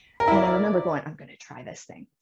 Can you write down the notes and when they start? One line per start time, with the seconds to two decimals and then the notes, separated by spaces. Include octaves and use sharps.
0.20 A#4
0.28 E4
0.35 D5